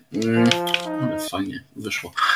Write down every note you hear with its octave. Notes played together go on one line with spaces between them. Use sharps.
F3
D#4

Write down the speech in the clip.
Mm, Ale fajnie wyszło.